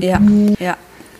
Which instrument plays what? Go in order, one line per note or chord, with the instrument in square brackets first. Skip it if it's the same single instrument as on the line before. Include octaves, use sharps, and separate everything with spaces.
[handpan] G#3